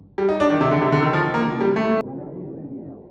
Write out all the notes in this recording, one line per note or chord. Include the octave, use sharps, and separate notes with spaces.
G3
D#4
D4
D#3
C3
D3
C3
D3
D#3
F3
A#3
G3
A3